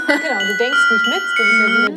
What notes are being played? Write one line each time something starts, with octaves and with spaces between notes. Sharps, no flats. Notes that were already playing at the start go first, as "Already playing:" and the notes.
Already playing: F#6
B6
F#7
F6
F#7
C#7
F6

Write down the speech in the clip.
genau, du denkst nicht mit. Das ist mhm. ja wieder mhm.